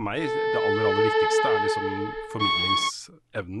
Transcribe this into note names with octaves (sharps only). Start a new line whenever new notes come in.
A4
C#6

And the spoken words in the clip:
meg det aller aller viktigste er liksom formidlingsevnen